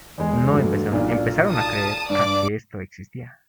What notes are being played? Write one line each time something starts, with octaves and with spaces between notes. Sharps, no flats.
E2 G#3 G#4
G2 F#3 A3
B1 A#2 D4
A5 D#6
G2 D5 D6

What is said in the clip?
no empezaron, empezaron a creer a que esto existía.